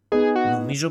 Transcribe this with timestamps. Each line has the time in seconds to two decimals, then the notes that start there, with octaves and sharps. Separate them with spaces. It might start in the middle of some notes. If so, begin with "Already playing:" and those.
0.12 B3 D#4 G#4
0.36 F#4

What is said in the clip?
Νομίζω